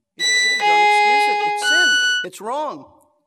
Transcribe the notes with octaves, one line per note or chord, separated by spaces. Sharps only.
B6
G#4
F#6